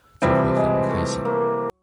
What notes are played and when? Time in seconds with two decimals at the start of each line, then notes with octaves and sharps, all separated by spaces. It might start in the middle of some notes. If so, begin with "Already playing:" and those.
0.22 C3 E3 F3 G3 C4 E4
0.57 G#3
0.91 A3
1.25 A#3